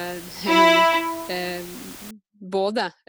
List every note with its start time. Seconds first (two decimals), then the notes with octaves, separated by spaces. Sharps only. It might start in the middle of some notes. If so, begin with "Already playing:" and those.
0.49 E4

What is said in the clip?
det er jo eh, både